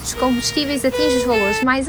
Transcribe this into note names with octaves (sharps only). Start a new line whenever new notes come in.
A#4
B4
A4